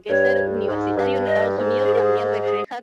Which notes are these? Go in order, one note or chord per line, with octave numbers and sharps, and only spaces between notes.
G2 C#5
G#2
G2
D#5
G#2
G#4
A#4
G#4
G#4